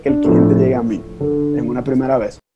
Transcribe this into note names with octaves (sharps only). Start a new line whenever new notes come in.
D4
A2 F3 A3
D3